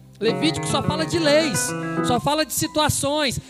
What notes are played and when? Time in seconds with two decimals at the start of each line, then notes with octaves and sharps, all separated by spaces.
0.22 D#3
0.28 C#3 F#3
0.42 D#3
0.56 D#3
0.70 A3
0.84 F#3
0.99 D#3
1.12 D#3
1.27 A3
1.40 B3
1.54 B4
1.68 E3
1.83 E4
1.97 E3 B3